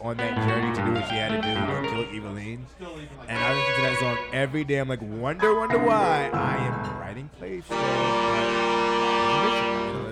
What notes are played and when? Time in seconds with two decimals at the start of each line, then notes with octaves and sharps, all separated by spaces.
0.19 B3
0.36 A2
0.48 F#4
0.63 A#2
0.77 G2
0.96 F5
1.10 G5
1.29 A3
1.43 G5
1.55 G2
1.68 C#3
1.84 A#4
3.33 B4 C#5
5.39 B5 D#6 G#6
5.69 C2 D3 E5 A#6 C7
5.99 A#3 F4 G#4 B4
6.32 G1 C#2 B2 E3 F5 E6
7.71 A#2 G3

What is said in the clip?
on that journey to do what she had to do, you know, kill Evillene. And I listen to that song every day. I'm like, wonder, wonder why I am writing plays still, but it's a mission, you know,